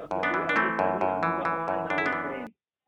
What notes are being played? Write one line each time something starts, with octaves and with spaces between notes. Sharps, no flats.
F#2
B3 D4
E3
D4
E3 A3 C4
F#2
F#2
E3
E3
F#2
F#2 D4
E4
B3 D4
E3